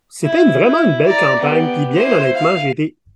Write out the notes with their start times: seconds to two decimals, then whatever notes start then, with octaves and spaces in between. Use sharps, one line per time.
0.24 E4
0.63 E4
1.06 D5 A#5
1.39 B3 G4
1.95 E4 C5
2.34 F5